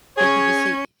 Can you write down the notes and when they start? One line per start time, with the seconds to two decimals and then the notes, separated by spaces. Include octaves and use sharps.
0.18 C#4 G#4 C#5 G#6